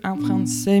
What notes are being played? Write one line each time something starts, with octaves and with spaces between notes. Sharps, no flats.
A#2 B3 D4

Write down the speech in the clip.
en français